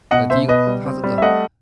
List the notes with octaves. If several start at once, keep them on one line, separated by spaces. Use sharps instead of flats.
B2 D#5 F#5
B2 C5 E5
B2 B4 D#5
G3
C4
G3
E5
A3 D#5 F#5